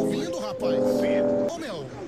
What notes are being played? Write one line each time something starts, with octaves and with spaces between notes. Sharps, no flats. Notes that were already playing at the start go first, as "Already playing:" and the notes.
Already playing: C3 E3 G#3 C4 G#4
C5
C3 G#3 B3 D4 C5
D5